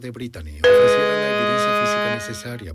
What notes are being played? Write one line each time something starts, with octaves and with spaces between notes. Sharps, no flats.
G#3 B4 D#5